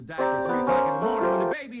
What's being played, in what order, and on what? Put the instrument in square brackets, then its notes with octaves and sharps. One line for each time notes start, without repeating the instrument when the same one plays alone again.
[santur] C4 G4 D5 A#5
B3 D5
C#4 A#4 C5 F5
A3 A#4
F4 G4 C5